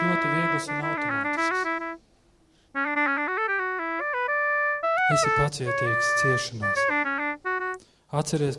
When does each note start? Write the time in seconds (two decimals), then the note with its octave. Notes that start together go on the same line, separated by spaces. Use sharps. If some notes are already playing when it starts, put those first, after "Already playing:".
Already playing: E4
0.68 D4
0.82 E4
0.97 D4
1.10 C#4
1.24 D4
1.38 E4
1.52 F#4
1.65 E4
1.80 E4
2.76 C#4
2.86 D4
2.96 D4
3.07 C#4
3.18 D4
3.28 F#4
3.38 A4
3.48 G4
3.59 F#4
3.80 E4
4.01 D5
4.14 B4
4.28 D5
4.83 E5
4.98 F#5
5.12 E5
5.24 A4
5.67 C#5
5.86 D5
6.63 D5
6.76 C#5
6.90 D4
7.05 C#4
7.19 D4
7.46 F#4
7.60 F#4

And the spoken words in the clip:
ļoti viegls un automātisks. Esi pacietīgs ciešanās. Atceries,